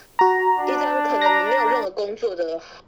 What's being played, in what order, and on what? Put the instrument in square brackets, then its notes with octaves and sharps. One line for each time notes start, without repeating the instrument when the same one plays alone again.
[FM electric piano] F#4 A#5
[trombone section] D4
[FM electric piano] A#5 A#6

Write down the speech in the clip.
一张可能没有任何工作的，